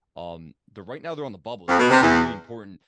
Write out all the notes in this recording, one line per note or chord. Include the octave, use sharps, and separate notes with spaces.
F2
B2
C3
E2